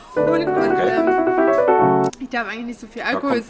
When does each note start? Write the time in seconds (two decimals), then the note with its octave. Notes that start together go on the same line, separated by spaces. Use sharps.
0.16 D3 A3 D4 B4 D5
0.26 B4 D5
0.47 F#4
0.56 E4 G4
0.70 F#4
0.84 F#4
0.97 E4
1.07 F#4
1.18 E4
1.27 F#4
1.38 E4 G4
1.47 C#5 E5
1.58 B4 D5
1.68 F#4 A4
1.78 C#3 F#3 A3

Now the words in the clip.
Und Okay. ähm, ich darf eigentlich nicht so viel Da Alkohol kommt sein.